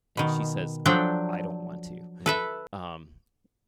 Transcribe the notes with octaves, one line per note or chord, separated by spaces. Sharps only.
B2 D#3
F3 F#3 D4 A4 D5 G5
A4 B4 E5